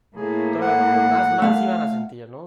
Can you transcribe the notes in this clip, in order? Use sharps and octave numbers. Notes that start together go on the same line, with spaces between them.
A2 A#3 G#4
F#5
A3 F5 F#5